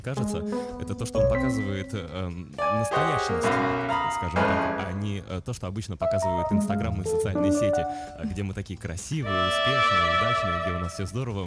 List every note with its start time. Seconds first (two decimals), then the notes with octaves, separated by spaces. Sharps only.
0.17 G#3
0.52 B3
1.15 B1 C#5
1.35 C4 B6
2.58 D5 G#5
2.91 G4 G#4 C5 C#5 D#5 F#5
3.29 A#3
3.43 B1 F#2 C#4 F#4 F5
3.89 F5 A#5 B5 D#6
4.36 A1 F2 G#3 C#4 B4 F6
6.02 E5
6.22 A#5
6.38 D#5
6.51 G#3
6.70 F5
6.83 E2
7.06 A4
7.24 F2
7.35 D4
7.55 D5
7.73 F#5
9.25 D5 E5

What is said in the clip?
кажется, это то, что он показывает эм, настоящность скажем так, а не э, то, что обычно показывают Инстаграм и социальные сети, э, где мы такие красивые, успешные, удачные, где у нас все здорово,